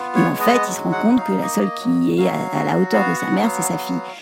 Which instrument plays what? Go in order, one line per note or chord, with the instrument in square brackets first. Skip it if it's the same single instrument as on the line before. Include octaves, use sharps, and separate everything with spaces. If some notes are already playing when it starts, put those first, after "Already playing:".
Already playing: [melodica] B3 F4
C#5
G#3
D#5
F#3
F#5
D#4
F5
A#3 D#5
F#3
F#3 F5
F#4
B3 F5
F#5
F#3
F5
B3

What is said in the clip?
Et en fait, il se rend compte que la seule qui est à, la hauteur de sa mère, c'est sa fille.